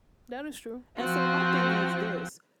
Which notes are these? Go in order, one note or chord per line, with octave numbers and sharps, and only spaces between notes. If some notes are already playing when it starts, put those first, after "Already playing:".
F3 C4 F4 F#4